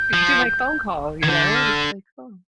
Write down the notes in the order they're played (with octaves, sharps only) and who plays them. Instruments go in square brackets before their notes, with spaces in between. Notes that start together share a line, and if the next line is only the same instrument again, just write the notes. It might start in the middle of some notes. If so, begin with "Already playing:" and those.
Already playing: [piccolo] G6
[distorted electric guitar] F3
[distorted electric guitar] D#3 [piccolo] G#6
[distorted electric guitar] D3 [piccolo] G6
[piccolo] F6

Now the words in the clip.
do my phone call, you know? And it's like, oh,